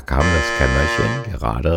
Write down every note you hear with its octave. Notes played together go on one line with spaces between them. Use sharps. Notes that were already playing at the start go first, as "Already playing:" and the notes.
A#2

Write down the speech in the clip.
kam das Kämmerchen gerade